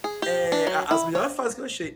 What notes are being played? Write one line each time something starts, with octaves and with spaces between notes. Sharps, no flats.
G#4
G4
D4
F#3
E4
C#5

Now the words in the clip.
É as melhores fases que eu achei.